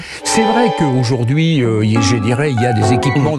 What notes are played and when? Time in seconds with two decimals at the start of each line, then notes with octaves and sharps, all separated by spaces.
0.20 D4 G#4 A4 B4 C#5 G5
1.63 A2 F#3
1.95 A2 B3 C#4 G#5 D6 E6
2.57 F#5 G5
2.81 E3 A3 C4 F#4
3.03 B5 C#6 B6 C#7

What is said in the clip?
C'est vrai qu'aujourd'hui, euh, je dirais, il y a des équipements mm.